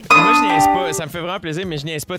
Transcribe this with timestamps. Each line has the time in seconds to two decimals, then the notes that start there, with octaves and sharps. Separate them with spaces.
0.10 D4 D#6
0.49 G4